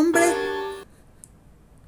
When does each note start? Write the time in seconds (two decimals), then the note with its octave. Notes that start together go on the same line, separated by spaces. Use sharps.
0.13 F#3 D4 G4 A#4 A5 G#6